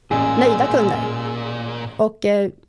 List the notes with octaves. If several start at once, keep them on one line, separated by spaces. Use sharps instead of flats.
A1 A#2 G#3 G#4 E6